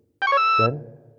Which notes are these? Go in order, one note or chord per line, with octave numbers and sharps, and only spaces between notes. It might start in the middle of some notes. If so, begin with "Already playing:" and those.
G5
C#6
C#5
E6